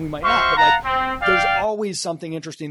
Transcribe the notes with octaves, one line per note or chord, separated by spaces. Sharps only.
F#4 C5 E5 F5 C6 C#6
F5 F#5 A5 A#5
C4
D5 F5 G5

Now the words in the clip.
We might not, but like there's always something interesting.